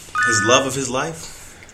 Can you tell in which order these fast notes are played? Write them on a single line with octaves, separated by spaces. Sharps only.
D#6 F#6 A6